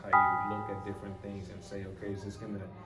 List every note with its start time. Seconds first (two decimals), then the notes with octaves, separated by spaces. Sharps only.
0.13 G5 G#5 B5 D#6 F6 B6